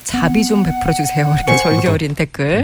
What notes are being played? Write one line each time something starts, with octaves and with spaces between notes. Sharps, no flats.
B3 C4 F#5
C5 G#5 C#6